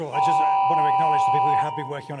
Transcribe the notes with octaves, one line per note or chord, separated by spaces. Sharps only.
G5 A#5 B5